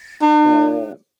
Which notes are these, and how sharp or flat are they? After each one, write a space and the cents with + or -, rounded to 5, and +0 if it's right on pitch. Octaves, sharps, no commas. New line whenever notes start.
D4 +45